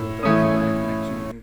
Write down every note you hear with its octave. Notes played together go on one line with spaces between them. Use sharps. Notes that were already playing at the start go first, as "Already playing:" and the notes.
Already playing: A2 E6
E3 A3 C#4 D#6